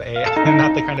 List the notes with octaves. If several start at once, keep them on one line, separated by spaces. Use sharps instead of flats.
F5
A4
D#4
D#4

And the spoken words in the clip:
a not the kind